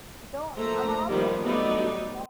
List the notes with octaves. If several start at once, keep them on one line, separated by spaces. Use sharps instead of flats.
F3 A3 A#3 C5 A#5
D#3 F3 G3 A#3 B3 F4
F#3 G3 A3 B3 D#4 D5